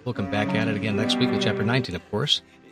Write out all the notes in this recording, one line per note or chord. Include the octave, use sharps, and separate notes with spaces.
C#3
F#3 C#4
B2 G3